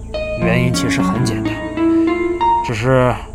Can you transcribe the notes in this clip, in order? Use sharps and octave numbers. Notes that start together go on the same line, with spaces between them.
D#5
F3
C#4
F#3
A2
D#4
E4
F4
A#5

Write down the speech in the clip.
原因其实很简单。只是